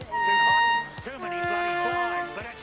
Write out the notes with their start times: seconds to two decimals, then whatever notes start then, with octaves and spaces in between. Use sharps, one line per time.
0.14 A#5
1.21 F4